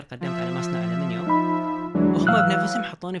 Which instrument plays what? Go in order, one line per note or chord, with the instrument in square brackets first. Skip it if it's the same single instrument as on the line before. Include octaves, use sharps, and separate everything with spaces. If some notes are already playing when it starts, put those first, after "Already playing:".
[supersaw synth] F3 E5
[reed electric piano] D#4 B5
[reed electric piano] D2 G#3 D4 [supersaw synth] E3 F#3
[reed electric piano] F5 E6 F#6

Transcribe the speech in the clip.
قدمت على مصنع ألمنيوم وهم. بنفسهم حطوني